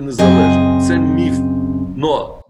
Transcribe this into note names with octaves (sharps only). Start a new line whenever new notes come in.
F#2 C#3 C4 D#5 G#5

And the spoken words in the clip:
незалежним. Це міф. Но